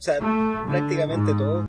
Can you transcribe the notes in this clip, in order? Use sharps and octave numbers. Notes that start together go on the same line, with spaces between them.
A3
D3
G#2